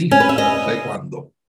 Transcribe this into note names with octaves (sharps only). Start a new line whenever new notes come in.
C#4
B4
E5
D#5